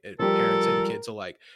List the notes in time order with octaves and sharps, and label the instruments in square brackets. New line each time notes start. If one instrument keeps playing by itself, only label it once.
[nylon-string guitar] F3 G3 G4 [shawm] A4 [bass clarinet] A#4